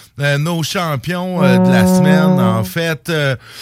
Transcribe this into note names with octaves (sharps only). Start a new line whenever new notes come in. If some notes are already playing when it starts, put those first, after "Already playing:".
F#3